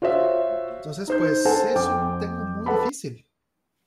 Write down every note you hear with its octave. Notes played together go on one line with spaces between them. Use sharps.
F4 F#4 C5 C#5 E5
D#4 C5 G6
A4 C5 F#5 G#5 A5
F2 G5 D6
A4 B4 F#5 A5 B5